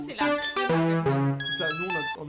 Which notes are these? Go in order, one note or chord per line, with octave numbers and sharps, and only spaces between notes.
D4
A6
G4
E3
C#3
G#6
E6
A5